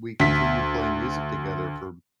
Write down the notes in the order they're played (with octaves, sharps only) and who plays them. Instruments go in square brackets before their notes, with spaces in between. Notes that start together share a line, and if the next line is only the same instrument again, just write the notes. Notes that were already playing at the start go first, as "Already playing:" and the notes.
[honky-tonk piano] D2 B6